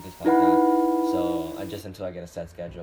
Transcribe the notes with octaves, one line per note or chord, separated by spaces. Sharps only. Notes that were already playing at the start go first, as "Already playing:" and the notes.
D#4 E4 B4 F#5 B5